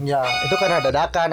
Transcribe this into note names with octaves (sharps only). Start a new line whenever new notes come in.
F#5 D#6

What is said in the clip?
Ya, itu karena dadakan.